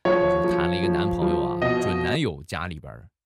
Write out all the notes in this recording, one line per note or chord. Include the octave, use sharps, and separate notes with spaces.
F3 C#5
F3
F3
F3
B2 D#5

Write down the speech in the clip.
他说谈了一个男朋友啊，准男友家里边。